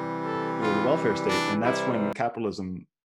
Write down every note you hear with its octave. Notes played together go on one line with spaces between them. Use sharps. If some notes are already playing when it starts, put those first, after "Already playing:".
Already playing: C3 E3 G3
A4
F4
D4
C3 E3 G3 E4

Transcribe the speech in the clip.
It was a welfare state, and that's when capitalism